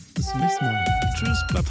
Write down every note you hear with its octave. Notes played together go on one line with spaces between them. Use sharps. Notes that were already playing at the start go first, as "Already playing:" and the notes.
G4
F#5
F6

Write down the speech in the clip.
Bis zum nächsten Mal. Tschüss, bleibt